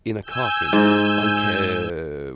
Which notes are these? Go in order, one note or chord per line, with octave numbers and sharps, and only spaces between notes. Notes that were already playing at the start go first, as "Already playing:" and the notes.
G#5 E6 G6
G#2